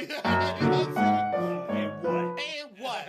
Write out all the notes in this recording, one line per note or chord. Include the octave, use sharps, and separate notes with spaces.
F#2
D3 F#3
G#2 F#5
F3 D5
G#2 C#5
F3 B4